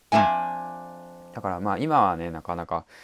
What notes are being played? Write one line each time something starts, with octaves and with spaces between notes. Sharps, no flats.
F2 G3 D4 E5 G#5